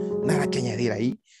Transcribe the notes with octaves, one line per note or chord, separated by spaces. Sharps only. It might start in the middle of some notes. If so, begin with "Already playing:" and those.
Already playing: F#3 G#3
G#3
G#3
F#3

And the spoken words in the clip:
nada que añadir ahí,